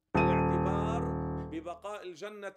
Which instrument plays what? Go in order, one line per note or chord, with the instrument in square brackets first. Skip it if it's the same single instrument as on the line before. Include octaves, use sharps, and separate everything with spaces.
[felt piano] D#1 D#7